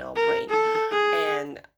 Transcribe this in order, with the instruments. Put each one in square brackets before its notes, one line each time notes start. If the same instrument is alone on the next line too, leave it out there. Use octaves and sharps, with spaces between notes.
[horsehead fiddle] A#4
A4
G#4